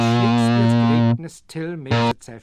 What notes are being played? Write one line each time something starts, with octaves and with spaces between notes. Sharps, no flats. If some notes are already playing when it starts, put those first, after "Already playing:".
Already playing: A#2
A#2